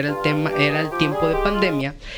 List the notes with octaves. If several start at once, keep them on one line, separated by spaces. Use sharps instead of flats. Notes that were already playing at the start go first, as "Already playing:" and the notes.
G2 F4
G4
G#4
D#3
F3 G4
G3 G#4
G#3 G4
F4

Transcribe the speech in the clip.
era el tema, era el tiempo de pandemia